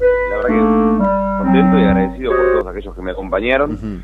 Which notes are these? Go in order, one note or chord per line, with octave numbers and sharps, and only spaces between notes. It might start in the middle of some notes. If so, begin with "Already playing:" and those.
B4
A3 A#3 D4 D#4 A4
G3
F#3 C4
F#4 G4 C5 C#5 D#5